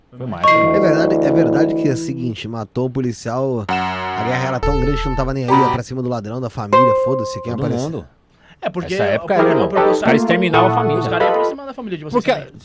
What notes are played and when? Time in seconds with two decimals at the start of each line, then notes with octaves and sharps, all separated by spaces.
0.44 D2 E3 D#5 C#6 C7
3.69 F#2 F#5 E7
4.63 D#1 A4
5.48 B2 G4 D5 A#5 B5
6.73 C5
9.39 E4 G4 G#4 A#4 C5
9.75 D#4 G4 A4 B4 C#5 D#5
10.06 A3 A#3 F4
10.54 A#2 E4 A4 F#5 C#6 D#6
11.20 F4 G4 A4 B4 D#5 B5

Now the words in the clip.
Foi mais, foi mais. É verdade, é verdade que é o seguinte, matou o policial, a guerra era tão grande que não tava nem aí, ia pra cima do ladrão, da família, foda-se, quem Todo apareceu. mundo. É porque, Nessa época porque, era, irmão. porque os Os caras exterminavam a família. Os caras iam pra cima da família de vocês Porque, também.